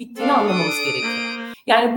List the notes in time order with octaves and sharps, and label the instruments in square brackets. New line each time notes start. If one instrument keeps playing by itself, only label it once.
[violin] C4 F5 [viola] D4 A4
[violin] D#6 D7
[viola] A#3 C5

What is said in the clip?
bittiğini anlamamız gerekiyor. Yani